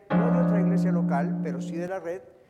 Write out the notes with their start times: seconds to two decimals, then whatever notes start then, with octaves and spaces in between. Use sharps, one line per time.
0.10 F3 F#3 G#3 D4